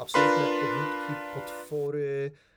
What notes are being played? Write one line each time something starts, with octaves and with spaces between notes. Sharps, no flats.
D4 F4 A#4 B4 B5 C6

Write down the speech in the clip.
absolutne odludki, potwory,